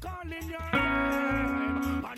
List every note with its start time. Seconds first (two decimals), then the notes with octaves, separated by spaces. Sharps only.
0.73 B3 C#4 C#5 A#5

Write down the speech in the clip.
calling your name. I